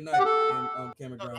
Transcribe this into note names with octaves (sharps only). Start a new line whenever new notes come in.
F#5
G4
A4